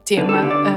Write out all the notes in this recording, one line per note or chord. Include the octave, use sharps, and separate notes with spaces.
D3 B4
A4
G4
D3
D5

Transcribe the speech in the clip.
tema